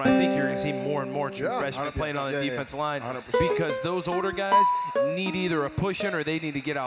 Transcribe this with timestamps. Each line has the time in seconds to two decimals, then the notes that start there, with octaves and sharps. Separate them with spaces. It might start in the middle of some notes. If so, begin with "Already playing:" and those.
0.05 G3 C4
3.34 B4
3.50 G#4
3.69 C5
4.12 F4
4.52 B5
4.95 C#5
5.26 D#4
6.00 D#5